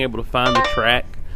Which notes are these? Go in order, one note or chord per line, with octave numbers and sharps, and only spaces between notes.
D5
C4
D5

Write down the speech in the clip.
able to find the track